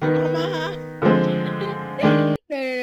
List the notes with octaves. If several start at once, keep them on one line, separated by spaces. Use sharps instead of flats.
D#3 B3 D#4
D3 F3 G#3 C4
D#3 G#3 D4